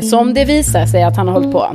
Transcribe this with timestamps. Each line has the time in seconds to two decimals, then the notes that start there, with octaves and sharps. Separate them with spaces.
0.02 A3
0.37 B1
0.67 A2
1.36 C#4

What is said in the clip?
Som det visar sig att han har hållit på.